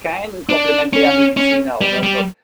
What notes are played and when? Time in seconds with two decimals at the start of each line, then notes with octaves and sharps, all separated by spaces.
0.49 D4
0.93 C#4
1.37 C#4
1.81 G3
2.03 G3